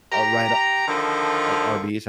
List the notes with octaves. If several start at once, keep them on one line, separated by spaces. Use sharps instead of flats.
G4 A#5
D3 D#3 F3